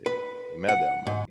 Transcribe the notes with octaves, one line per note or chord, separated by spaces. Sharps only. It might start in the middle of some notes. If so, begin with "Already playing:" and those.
B4
F#5
G#2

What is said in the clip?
i, i media. Men